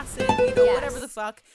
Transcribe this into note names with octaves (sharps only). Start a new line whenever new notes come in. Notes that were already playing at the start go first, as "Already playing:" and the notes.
C5
A5
B4
C5
B4